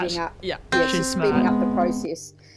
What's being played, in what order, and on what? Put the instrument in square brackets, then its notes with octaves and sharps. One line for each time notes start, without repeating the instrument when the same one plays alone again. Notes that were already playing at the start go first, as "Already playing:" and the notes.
[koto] C4
[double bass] G#3 B3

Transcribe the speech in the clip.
speeding up. Yeah. yeah, She's she's, smart. speeding up the process.